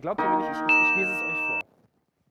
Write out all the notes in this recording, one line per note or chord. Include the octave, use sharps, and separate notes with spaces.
D#3 A#3 D#4
E7